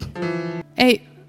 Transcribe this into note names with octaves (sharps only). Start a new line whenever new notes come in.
F3
E3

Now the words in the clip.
Ey,